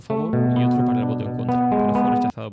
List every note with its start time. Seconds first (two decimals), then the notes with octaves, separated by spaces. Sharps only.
0.10 A3
0.33 B2
0.56 B3
0.79 B2
1.02 D4
1.26 B2
1.49 B3
1.72 G#3
1.95 B3